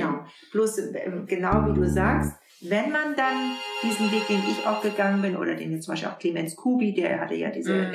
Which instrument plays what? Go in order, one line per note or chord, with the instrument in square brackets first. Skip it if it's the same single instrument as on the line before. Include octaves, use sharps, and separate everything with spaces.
[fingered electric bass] D2
[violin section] G#4 C5 A#5 F6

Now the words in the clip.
Genau. Bloß äh, genau wie du sagst, wenn man dann diesen Weg, den ich auch gegangen bin, oder den jetzt zum Beispiel auch Clemens Kubi, der hatte ja diese Mhm.